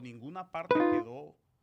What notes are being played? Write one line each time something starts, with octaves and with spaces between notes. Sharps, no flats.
D#4 F4 B4